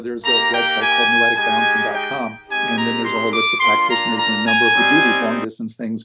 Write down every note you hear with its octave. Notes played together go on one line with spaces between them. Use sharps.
A#3 D#4 G4 A#5
G5
G#5
G#3 D#4 G4 G#5
G5
G#3 C4 D#4 G4 G#5
A#5
C6
D6
A#3 D4 F4 C6
A#5
A#5
G#5
G3 C4 D#4 G4